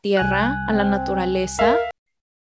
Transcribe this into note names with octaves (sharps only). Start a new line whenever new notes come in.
C2 G#5 F#6
C4
A#4 E5 F5